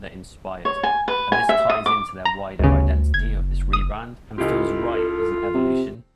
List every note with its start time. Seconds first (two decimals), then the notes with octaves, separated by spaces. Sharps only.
0.65 C#5
0.83 G#5
1.08 B4
1.32 G#5
1.49 E5
1.70 D#6
1.86 D6
2.25 A#5
2.59 G1 D2 C#3
3.14 F#1 G#6
3.73 D#6
4.38 C#2 E4 F4 G4 A4
5.54 C3